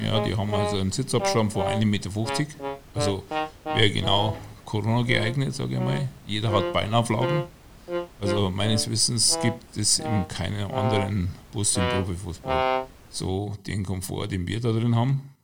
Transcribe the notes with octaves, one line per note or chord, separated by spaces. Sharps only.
G#3
G#3
G3
G3
C#3
C#3
D3
D#3
D#3
E3
F3
F#3
F3
F3
F3
F3
D3
E3
D#3
C3
B2
C3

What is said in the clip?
Ja, die haben also einen Sitzabstand von 1,50 Meter. Also wäre genau Corona geeignet, sage ich mal. Jeder hat Beinauflagen. Also meines Wissens gibt es in keinem anderen Bus im Profifußball so den Komfort, den wir da drin haben,